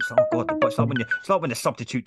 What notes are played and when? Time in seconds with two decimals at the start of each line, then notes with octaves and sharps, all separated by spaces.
0.01 F#6
0.18 D#5
0.32 E4
0.49 D#4
0.62 C#5
0.79 A#2
0.96 F#6
1.11 F#6